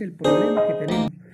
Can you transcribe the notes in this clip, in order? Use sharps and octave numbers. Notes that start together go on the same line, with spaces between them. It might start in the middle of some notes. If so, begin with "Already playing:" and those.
D4 D#4 G#4 C5
D#5
D2 A#3